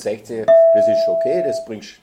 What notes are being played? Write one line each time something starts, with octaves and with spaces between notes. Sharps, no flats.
E5